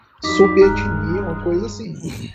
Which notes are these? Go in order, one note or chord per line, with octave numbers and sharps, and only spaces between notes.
F2 G3 D#4 F#4 D6 B6
D1 G2 G#3 A#5 F6 F#6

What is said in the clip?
subetnia, uma coisa assim.